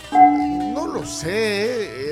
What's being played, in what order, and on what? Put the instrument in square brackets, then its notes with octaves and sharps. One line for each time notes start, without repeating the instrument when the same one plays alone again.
[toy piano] D4 F#5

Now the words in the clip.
No lo sé.